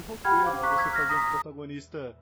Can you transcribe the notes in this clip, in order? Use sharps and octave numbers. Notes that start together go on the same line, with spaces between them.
G4 F#5 G5 B5 F6 G#6
C5 F5 D6
A#5 C#6 F#6 B6
E6 G#6 B6
F6 A#6
A#5 D#6 A#6 B6